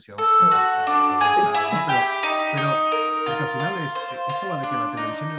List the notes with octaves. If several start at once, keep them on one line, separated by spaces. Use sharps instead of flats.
A4
F#4
D4
G#4
E4
G4
D#4
D#4
A#4
F4
F4
C5
F4
D4
D#4